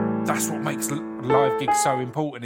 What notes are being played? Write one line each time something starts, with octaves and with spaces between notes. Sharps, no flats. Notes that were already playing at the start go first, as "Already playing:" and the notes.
Already playing: A2 E3 G3
A4
G#4